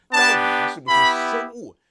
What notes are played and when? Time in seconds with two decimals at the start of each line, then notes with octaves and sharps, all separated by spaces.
0.13 B3 D4 G4 A5
0.87 B3 E4 G4 B5